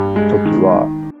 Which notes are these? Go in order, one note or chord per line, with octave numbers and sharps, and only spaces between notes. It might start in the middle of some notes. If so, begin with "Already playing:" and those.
Already playing: G2
G#3
D#3
D#3